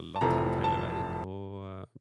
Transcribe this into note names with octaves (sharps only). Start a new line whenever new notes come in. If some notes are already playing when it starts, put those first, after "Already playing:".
A5
F1 F2 C3 E3 A3 A#5
A5